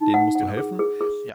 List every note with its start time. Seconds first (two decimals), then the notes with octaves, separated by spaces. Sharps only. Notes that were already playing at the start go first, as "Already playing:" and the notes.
Already playing: D#4
0.14 F#5
0.35 F#5
0.57 G#4
0.79 G#4
1.01 G#4